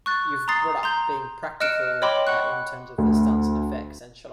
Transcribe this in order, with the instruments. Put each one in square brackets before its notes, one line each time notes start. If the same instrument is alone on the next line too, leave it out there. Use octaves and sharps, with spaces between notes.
[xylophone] C#6 F#6 A6
A#5 C6 D#6 A6 C7
A#5 C6 G6
D#5 F6 F#6 C#7 D7 E7
C#5 D#5 G5 B5 C6 D6
F#5 C#6 F#6
[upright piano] D2